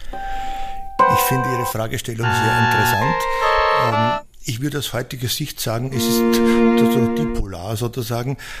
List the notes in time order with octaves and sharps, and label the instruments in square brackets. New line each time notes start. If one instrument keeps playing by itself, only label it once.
[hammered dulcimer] G5
B4 C5 F#5 G5
[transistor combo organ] A#2 F#4 F6 [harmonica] G#5 A5
[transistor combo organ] A#4 C5
[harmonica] A4 C#5 D#5
[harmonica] D4 [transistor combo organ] E5
[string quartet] A#3 F4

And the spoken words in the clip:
Ich finde Ihre Fragestellung sehr interessant. Ähm, ich würde aus heutiger Sicht sagen, es ist sozusagen dipolar sozusagen.